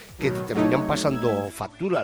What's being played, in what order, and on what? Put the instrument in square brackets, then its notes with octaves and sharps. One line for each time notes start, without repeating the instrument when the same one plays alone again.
[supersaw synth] B2 D#3 F#3
[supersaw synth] C3 C#5 [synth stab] F#3 A3 D#4
[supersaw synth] E6 G#6